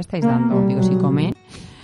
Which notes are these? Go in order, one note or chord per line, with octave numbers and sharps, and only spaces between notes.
B1 B2 A#3
G3
F#3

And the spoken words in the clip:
estáis dando? Digo, si come,